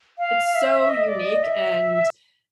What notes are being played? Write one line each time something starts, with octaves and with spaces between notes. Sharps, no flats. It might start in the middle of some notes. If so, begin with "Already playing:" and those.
F5
E5
E5
D#5
D5
D#5
E5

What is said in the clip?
it's so unique and